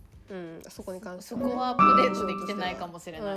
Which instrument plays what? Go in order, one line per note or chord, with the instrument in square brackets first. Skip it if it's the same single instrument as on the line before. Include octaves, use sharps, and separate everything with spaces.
[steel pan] B3 C#5
[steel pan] G3 D#4 [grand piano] D6 E6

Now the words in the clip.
うん、そこに関しては、ね、そこはアップデートできてないかもしれない。